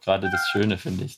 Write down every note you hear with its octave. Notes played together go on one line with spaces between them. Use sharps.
G5
F5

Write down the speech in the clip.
gerade das Schöne, finde ich.